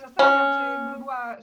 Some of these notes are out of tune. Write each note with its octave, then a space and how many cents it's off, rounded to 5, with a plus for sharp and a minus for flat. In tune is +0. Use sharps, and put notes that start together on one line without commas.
C#4 +0